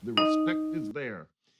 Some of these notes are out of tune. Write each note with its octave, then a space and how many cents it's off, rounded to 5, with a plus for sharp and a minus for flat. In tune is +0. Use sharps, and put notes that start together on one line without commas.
D#4 +0 D#5 +0